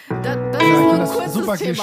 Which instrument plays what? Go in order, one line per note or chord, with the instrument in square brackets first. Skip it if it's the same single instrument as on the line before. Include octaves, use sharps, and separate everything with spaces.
[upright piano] B1
B3
B3
[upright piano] A3 [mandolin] E4
[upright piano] C#4
C#4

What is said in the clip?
da, das ja, ist ich nur ein das super Thema.